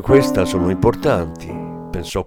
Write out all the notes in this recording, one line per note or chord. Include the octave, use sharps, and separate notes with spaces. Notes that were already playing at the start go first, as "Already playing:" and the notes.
D3 C4 D4
F#2
E2
E1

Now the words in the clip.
questa sono importanti, pensò